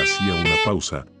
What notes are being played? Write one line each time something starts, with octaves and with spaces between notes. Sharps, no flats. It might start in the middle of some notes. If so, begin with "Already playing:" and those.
Already playing: G4
A4